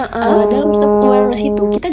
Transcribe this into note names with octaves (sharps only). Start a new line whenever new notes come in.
G#3
G#3
G#3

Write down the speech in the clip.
Heeh. eh, dalam self awareness itu kita